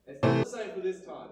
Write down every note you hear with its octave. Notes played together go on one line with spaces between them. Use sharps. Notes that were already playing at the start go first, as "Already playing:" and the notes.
C3 E3 A3 C4 C5